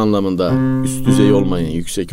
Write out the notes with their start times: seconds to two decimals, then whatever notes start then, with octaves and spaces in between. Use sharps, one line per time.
0.47 C3
1.05 C3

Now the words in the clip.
anlamında üst düzey olmayan, yüksek